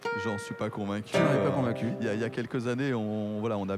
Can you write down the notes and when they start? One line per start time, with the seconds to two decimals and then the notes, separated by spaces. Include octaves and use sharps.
0.05 A#4
1.14 C3 G3 D#4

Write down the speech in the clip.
J'en suis pas convaincu. Tu n'en es pas euh, convaincu il, y a, quelques années, on, voilà, on a